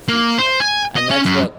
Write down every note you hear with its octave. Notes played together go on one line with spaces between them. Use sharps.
A#3
C5
G#5
D#5
C#4
F#2